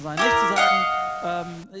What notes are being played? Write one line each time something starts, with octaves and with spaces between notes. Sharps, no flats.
E4 G4 A#4
D#5 F5 F#5